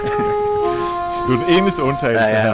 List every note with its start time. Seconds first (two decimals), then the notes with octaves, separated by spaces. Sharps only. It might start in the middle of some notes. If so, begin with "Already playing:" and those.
Already playing: G#4
0.62 F4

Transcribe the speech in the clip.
du er den eneste undtagelse Ja, ja, her.